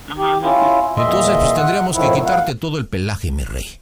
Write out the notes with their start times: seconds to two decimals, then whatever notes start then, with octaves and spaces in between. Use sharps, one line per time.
0.18 G4
0.43 C#4 E4 F4
0.97 E2 A#2 D#5 E5 C6
1.57 F#5
1.94 F2 A2 D#3 F3 E4
2.26 F5 F#5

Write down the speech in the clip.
Ajá, sí, sí. Entonces, pues tendríamos que quitarte todo el pelaje, mi rey,